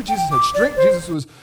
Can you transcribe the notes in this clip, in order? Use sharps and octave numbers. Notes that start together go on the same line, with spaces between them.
G5
D6
D5
C5